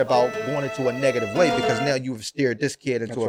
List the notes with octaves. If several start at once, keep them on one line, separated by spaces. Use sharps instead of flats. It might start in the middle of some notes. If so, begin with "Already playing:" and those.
Already playing: D#4
A3 A4 E5
A3 A4
E5
B3 B4 F5
A#3 A#4
A3 A4